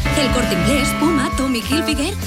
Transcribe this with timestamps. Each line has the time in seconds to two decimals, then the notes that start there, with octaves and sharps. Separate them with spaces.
0.06 C#2 D4 C#5 E5
1.72 A3